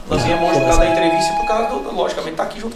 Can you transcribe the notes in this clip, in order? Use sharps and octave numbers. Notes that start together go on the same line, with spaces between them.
E4 G#5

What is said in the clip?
Nós viemos hoje por causa da entrevista e por causa do, logicamente, tá aqui junto